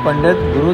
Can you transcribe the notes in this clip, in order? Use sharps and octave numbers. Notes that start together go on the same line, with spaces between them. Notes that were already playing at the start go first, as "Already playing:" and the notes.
Already playing: B2 B5
A3
E2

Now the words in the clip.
ਪੰਡਿਤ, ਗੁਰੂ